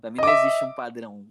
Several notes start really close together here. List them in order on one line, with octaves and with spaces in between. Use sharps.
D#5 D6 E5